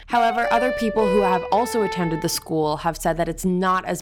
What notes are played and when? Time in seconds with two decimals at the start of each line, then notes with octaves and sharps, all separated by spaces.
0.13 F#5
0.41 D5
0.98 B4
1.53 A4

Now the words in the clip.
However, other people who have also attended the school have said that it's not as